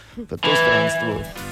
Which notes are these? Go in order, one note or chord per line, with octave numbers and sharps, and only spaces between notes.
E3